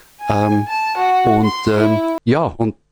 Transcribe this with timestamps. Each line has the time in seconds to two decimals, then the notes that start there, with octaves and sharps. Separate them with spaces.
0.21 G#5
0.68 A5
0.98 F#4
1.44 C6
1.77 E4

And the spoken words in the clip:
Ähm, und ähm, ja, und